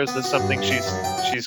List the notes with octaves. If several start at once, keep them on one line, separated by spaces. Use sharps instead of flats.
B3
F#4
G2
G2
E5
F#2
G5
F#4